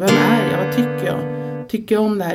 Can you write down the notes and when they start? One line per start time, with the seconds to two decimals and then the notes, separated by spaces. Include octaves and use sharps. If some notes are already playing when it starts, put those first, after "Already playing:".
0.07 D3 A#3 B3